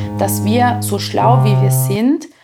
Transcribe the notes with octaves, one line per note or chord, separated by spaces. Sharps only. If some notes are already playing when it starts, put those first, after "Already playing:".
Already playing: G#2
C3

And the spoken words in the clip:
dass wir so schlau wie wir sind,